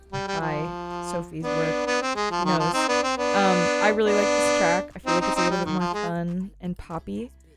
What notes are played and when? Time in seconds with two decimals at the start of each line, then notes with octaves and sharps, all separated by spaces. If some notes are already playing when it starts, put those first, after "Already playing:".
0.12 G3
0.27 G3
0.41 F3
1.43 B3 D4
1.86 B3 D4
2.02 C4
2.16 G#3
2.30 F3
2.44 D#3
2.59 F3
2.74 C4 D#4
2.88 B3 D4
3.03 C4
3.18 B3 D4
4.05 B3 D4
5.06 C4 D#4
5.20 C4 D#4
5.35 C4 D#4
5.50 G3
5.65 D#3
5.79 F3
5.94 G#3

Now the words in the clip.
by Sophie's work. Who knows? Um, I really like this track. I feel like it's a little bit more fun and poppy.